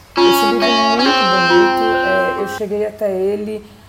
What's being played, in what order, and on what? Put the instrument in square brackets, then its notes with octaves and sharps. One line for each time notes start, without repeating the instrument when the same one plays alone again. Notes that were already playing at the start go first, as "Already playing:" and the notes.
[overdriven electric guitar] C#4 [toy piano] F4
[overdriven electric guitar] C#4 [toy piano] E5
[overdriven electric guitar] C#4
[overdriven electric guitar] C4 [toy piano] G#4
[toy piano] F4
C5
G#4